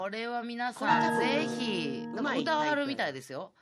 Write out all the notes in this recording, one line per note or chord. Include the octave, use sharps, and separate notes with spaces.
A#2 D#3 A5 A#5 G#6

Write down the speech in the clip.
これは皆さん、ぜひ、うまい歌わるみたいですよ。